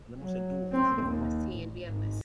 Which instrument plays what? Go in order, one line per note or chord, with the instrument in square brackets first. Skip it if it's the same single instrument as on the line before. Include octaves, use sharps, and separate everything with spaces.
[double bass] F#3
C4
D#2
A1
G#1